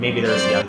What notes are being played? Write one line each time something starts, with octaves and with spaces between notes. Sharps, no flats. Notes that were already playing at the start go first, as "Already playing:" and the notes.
Already playing: F#2 D#3 G3 C4
C5 D5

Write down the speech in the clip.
maybe there's young